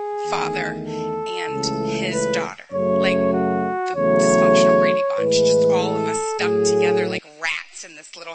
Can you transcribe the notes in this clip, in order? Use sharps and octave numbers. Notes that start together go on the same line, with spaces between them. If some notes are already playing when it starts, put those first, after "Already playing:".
Already playing: G#4
E2 D#3 A3
A4
C#2 C#3 E3 A3
B4
F#2 C#3 F#3 A3 C#5
F#4
E2 C#3 F#3 A3 C#5
A2 E3 G#3 B4
A4
A2 F#3 A3 G#4